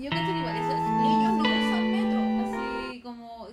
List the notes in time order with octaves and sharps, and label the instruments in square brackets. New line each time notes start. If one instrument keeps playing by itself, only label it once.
[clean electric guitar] E3 [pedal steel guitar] A#5
[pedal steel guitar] G#4 [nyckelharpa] A5
[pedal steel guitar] A3
[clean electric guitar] B4 [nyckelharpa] D5
[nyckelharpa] G4
[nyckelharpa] F4 [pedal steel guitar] A#4